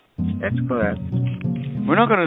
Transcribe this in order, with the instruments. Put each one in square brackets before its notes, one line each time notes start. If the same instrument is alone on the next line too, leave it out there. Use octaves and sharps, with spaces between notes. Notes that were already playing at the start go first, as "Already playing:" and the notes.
[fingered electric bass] F#2 F3 G#3 B3
B2 A#3 C#4
F2 C#3 F#3
B2 F#3 C#4
C#3 F3 A#3
C#3 G#3 B3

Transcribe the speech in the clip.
that's correct. we're not going